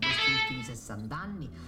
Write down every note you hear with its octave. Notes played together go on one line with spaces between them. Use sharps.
E4
G#4
A4